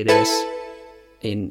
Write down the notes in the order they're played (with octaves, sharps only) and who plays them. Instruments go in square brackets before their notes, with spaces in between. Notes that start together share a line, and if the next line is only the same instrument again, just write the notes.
[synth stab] E4 A4 B4 A5